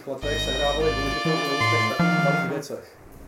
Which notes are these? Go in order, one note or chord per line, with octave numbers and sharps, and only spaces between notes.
G#1 D#5 A#6
F4 D5
E3
A2 C6
D#3 F3 F5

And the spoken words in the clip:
letech sehrávaly důležitou úlohu v těch takových malých věcech.